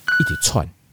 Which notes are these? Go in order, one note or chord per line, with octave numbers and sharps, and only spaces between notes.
F#6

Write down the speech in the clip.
一直喘，